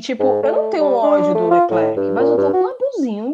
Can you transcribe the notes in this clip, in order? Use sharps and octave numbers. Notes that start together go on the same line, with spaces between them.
G#2
A3
G3
D4
A3
F4
A2
G2
A#2
G2
F#4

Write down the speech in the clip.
tipo, eu não tenho um ódio do Leclerc, mas eu tô com um abusinho